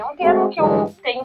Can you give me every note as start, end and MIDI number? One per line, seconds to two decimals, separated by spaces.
0.22 0.45 56
0.22 0.45 57
0.22 0.45 60
0.22 0.45 66
0.59 0.81 43
0.59 0.81 50
0.59 0.81 52
0.59 0.81 54
0.59 0.81 56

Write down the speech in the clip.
É um termo que eu tenho